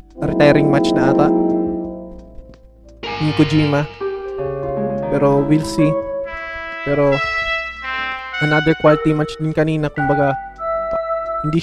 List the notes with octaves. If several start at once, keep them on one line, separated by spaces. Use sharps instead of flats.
F#3 G#3 A#3 C4 D#4 E4
A#4 G#5
G4
C#3
F4
G#3
G#3
D#3
E4
B5
C#5
E4
E5
C4
F#5
A#4 E6 A#6
G5 F#6 B6
E5 E6